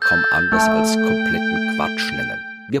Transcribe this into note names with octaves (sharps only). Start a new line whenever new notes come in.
A4 G6
A3 G5